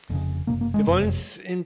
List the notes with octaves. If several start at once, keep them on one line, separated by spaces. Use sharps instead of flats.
F1 F2 C#3
F#1 F2 C3 A#3
A#3
G#3
F#1 F2 C3